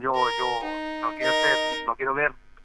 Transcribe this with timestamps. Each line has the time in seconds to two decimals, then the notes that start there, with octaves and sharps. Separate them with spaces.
0.15 A#4
0.64 D#4
1.19 D#4 A#4 D#5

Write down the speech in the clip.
Yo yo no quiero ser, no quiero ver